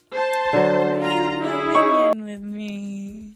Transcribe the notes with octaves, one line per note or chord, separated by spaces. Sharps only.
C5 A5
D3 F#3
F4 A#5
E4 G#4
D#4 C#5 C#6